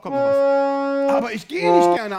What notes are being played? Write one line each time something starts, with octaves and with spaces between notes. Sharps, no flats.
C#4
F3